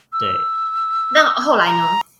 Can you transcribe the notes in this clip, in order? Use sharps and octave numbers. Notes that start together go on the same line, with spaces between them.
E6
A#5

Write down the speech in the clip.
对。那后来呢？